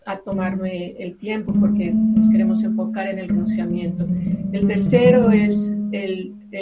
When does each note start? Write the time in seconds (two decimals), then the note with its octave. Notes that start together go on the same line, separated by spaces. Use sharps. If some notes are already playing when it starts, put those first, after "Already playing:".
0.32 G3
1.48 G3
1.55 G#3
1.85 A3
2.16 A3
3.30 G#3
3.39 A3
3.70 F#3
3.86 F3
4.00 F3
4.08 F#3
4.17 F3
4.27 G#3
4.31 G3
4.62 G3
4.86 E3
4.93 F3
5.08 A3
5.24 G#3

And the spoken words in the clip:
tomarme el tiempo porque nos queremos enfocar en el renunciamiento. El tercero es el,